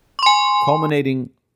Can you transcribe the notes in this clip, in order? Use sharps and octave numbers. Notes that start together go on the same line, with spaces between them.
G#5 C6 C#6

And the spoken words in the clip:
culminating